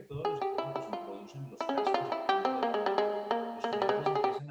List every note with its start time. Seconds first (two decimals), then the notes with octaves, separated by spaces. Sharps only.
0.25 G#4
0.41 G4
0.58 E4
0.76 E4
0.93 F4
1.61 E4
1.69 C#4
1.78 G#4
1.87 G4
1.94 F4
2.12 E4
2.29 G4
2.45 C4
2.63 A#3
2.74 G#3
2.86 G3
2.98 G#3
3.31 A#3
3.64 A#3
3.73 G#3
3.82 G3
3.89 G#3
4.06 G4
4.15 G#4
4.24 G4